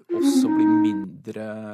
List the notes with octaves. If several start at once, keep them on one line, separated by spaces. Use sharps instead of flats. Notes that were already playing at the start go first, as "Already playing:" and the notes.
F4
C#4
C4
D#4